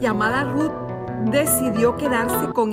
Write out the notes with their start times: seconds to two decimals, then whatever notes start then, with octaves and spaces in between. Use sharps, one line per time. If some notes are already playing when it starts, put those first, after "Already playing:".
Already playing: B2
0.11 F#3
0.23 D5
0.30 B2 B4
0.49 A3
0.60 D5
0.70 B2
0.89 F#3
1.08 B2
1.27 A3
1.47 E2 E5
1.66 E3
1.76 D5
1.86 E2
2.05 A3 B4
2.25 E2 F#4
2.34 A4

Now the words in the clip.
llamada Ruth, decidió quedarse con